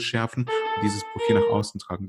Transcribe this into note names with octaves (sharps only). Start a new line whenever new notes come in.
A4
A#4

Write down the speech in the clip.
schärfen und dieses Profil nach außen tragen.